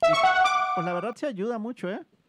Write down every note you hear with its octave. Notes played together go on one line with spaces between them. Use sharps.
E5
C#6
F#5
F#5
D6